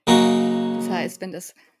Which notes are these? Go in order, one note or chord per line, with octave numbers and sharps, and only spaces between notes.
C#3 F#3 A#3 D#4 F#4